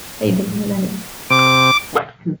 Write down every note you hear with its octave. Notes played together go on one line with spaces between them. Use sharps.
C3 D6